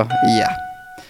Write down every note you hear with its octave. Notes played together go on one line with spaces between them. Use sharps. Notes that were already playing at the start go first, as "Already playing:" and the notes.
F#5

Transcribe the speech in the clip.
ja.